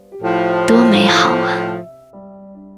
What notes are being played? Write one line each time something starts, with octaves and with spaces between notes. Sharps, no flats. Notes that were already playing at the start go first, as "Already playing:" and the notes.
A2 F3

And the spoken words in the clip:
多美好啊！